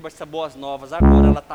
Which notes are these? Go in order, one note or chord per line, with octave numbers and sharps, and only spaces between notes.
C#2